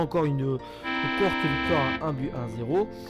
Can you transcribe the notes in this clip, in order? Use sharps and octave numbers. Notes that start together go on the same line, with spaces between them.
C4 E4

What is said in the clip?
encore une courte victoire à 1 but à 0.